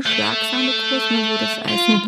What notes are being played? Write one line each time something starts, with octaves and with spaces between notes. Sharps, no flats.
A3
F4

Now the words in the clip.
Schlagsahne groß, ne, wo das Eis mhm.